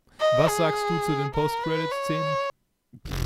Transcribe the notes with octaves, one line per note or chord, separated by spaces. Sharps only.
D#5
G#4
A#4
B4
C#5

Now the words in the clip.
Was sagst du zu den Post-Credit-Szenen?